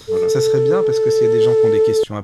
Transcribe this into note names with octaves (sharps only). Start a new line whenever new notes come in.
A4